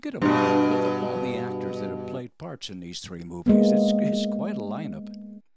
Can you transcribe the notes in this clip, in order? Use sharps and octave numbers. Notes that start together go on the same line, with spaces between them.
G2 B2
G#3 A#3 B3